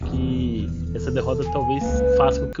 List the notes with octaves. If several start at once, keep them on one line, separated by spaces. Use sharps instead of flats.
D#1 E2
A4
G#5
C#2 A#3 B4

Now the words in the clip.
que essa derrota talvez faça com que